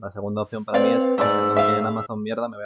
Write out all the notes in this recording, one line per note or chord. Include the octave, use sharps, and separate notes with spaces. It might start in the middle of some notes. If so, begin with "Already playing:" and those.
C4 B4 C#5 D5 F5
G#2 A3 D5 E6
E5 F5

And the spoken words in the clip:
La segunda opción para mí es, hostia, no lo tienen en Amazon, mierda, me voy